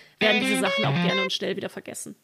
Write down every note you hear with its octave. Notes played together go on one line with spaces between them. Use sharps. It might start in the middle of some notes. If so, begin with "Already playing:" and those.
B3
C4
C#5
C#3
F3
C5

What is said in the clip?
werden diese Sachen auch gerne und schnell wieder vergessen.